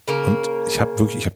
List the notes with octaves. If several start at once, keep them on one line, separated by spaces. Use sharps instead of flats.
C#3 A#3 A#4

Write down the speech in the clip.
Und ich habe wirklich ich habe